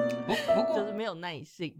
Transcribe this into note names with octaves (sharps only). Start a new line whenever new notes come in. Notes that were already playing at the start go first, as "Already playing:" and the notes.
Already playing: B2 A#3 D5
E5